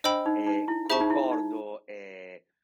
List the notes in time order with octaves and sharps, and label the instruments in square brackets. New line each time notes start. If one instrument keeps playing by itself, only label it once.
[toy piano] D4 [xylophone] C5 D#5 G5 B5 E6
[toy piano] D#4
D#4
E4
[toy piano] F4 [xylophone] G#4 C5 E5 A5 C#6
[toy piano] D#4
E4
D#4